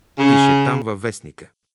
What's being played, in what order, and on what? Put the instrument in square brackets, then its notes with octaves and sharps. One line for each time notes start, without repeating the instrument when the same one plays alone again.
[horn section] C#3